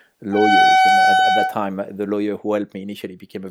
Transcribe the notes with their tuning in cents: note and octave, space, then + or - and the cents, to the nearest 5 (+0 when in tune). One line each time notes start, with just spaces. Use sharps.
F#5 +35